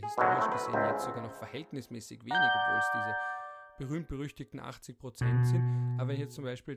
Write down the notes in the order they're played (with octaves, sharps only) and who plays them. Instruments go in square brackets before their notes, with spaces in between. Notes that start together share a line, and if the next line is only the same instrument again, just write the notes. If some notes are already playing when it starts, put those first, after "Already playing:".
[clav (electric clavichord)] G#4
B2 D3 D#3 F#3
A3 C4 E4
B4
C#2 G#2 C4 E5
[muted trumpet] D5 [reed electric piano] F#5 [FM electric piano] A#5 G6
[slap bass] B2